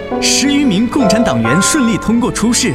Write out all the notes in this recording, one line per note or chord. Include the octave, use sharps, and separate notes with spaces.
B3 G4 B4 F#5
A4 C5 E5 F5
C#5 G5 C6 C#6 F6